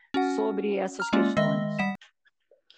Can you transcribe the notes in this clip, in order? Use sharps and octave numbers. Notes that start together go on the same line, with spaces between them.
C#4 F#4 F#5
A#5 F6
G#3 A#3 C#4 F4 D5
D#3 G#3 D#5 E5 E6 A#6
G3 F#5 B6 E7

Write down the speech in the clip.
sobre essas questões?